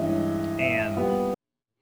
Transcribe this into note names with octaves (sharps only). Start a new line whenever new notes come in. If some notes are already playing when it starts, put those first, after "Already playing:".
Already playing: G2 E3 G#3 C#4 D#5 E5
E5
A#2 G3 B3